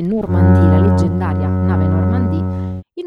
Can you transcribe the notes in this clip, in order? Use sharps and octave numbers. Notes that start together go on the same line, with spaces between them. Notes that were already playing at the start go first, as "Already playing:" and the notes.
F#2
F#2